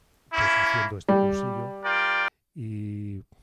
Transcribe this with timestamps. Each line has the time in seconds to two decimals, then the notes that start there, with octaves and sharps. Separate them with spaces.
0.33 A#3 C#4 E4
1.09 G3
1.83 F4 A#4 D5 G5